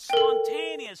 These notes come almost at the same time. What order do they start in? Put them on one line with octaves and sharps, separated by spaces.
G5 A#4 A4